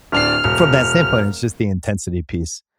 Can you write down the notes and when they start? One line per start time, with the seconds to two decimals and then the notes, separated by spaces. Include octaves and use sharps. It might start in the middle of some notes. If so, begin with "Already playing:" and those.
0.12 D1 D4 F6 C7
0.44 E1